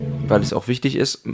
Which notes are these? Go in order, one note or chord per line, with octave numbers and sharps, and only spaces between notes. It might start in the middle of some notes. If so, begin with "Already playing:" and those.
Already playing: D#2 C#3 E3 A3
C#6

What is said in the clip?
weil es auch wichtig ist.